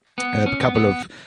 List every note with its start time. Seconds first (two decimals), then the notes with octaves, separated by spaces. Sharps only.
0.18 B3
0.46 C#4
0.61 B3
0.75 B3